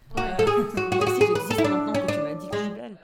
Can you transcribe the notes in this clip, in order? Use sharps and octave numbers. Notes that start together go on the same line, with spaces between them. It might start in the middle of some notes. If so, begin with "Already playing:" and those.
F#4
A4
G#4
F#4
F#4
G#4
F#4
G#4
B4
A4
E4
D4
C#4
D4
G#3